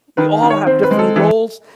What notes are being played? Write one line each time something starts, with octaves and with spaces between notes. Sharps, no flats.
D#3 B4
D#3
C#5
C4 C5
B4
G#3
A4
E3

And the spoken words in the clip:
We all have different roles